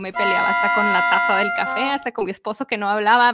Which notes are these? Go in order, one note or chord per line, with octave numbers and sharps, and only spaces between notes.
F5 B5
C4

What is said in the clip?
me peleaba hasta con la taza del café, hasta con mi esposo que no hablaba